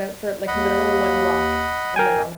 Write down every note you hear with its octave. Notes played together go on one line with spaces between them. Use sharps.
D#2 D#5 F#5 B5
A#4 G5 G#5